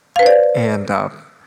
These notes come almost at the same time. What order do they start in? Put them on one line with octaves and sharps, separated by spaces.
F5 B4 C5 D5